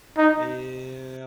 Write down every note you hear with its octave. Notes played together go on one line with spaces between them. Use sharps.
D#4